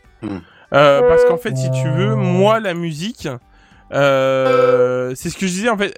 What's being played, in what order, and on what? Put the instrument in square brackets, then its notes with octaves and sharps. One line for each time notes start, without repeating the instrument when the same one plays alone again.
[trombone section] B3
C3
[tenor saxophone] C4 [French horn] B4